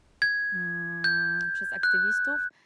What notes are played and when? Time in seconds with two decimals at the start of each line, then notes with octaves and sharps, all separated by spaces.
0.22 G#6
1.04 G6
1.83 F#6